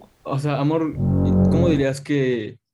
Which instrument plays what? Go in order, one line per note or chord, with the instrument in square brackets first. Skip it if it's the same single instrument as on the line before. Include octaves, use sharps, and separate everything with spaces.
[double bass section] F#1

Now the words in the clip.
o sea, amor, ¿cómo dirías que